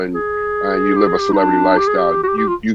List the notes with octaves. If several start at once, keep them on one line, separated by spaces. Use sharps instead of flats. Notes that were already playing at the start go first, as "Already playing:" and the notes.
G#4
G4
G#4
G4
D#4
D4
G4
G#4
G4
F#4
G4
G4
F4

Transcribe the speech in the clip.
and uh, you live a celebrity lifestyle, you you